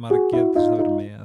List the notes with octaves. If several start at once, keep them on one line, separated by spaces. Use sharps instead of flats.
F#4 G#4
E4 F#4
D#4 F4
D#4 F4